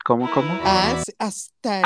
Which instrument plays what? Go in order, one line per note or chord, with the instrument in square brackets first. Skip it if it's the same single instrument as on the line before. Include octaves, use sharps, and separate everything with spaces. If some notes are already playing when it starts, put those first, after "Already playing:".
[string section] E4 A#4 B4
E2 E4 F#4 D5 E5 B5